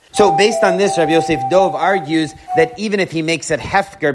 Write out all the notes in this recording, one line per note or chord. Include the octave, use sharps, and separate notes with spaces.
G5
F#5
E5
G5
F#5